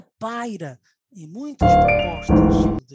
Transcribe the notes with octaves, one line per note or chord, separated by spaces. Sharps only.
D1 F5
D5 D7
F7
D1 A1 G#2